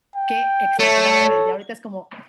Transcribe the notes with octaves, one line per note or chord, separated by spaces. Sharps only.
G5
A3 A4 C#5